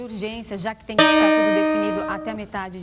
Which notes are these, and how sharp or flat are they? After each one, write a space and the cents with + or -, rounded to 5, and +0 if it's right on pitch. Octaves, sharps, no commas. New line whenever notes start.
D#4 +0 D5 +25